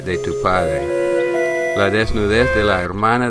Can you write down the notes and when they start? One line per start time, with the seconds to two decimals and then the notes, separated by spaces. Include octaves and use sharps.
0.14 G#4
0.56 F4 B4 C#5 F5
0.90 C#5
1.34 E5 F5 B6
2.02 D2
2.36 C5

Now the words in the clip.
de tu padre. La desnudez de la hermana